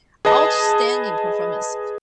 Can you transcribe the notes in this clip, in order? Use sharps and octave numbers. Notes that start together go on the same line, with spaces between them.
G#4 B4 D#5 A5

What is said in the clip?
outstanding performance，